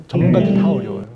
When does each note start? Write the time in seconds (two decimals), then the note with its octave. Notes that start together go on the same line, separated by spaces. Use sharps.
0.14 F3
0.21 B2
0.27 D#3
0.34 A3
0.40 G3